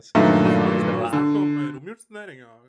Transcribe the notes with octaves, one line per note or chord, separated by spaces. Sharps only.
G2 A#2 D#3 F#3 A3
D3